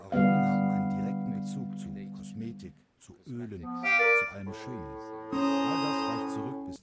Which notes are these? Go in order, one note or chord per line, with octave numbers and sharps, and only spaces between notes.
D3 G3 B3 F5
F3 B3
G4 F5
A#4 D5
A2
C#4 C5 A#5 D#6